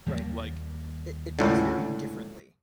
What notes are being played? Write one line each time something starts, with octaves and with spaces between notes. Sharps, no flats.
D#2 G3 A#3
C#2 A2 D3